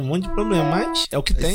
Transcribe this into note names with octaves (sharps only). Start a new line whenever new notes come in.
E4
C#5 F5 F#5